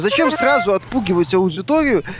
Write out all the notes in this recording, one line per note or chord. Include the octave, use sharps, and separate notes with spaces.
C#5
D5
C5
D#4
F5